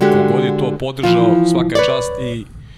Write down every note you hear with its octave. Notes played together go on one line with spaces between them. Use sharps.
D3 G#3 F#4 G4
E3 F3 F4
B4 C#5 D5